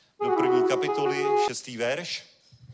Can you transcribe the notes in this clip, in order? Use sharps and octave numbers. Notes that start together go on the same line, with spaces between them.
G#4
F#4
E4
F#4
G#4
F#4
G#4